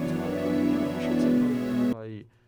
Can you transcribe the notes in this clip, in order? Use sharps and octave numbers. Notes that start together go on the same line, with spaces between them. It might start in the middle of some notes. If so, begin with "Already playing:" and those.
Already playing: F#2 E3 B3 D4 C#5
C#5 E5
C#5 E5
B2 G#3 B3 B4 D5
C#5 E5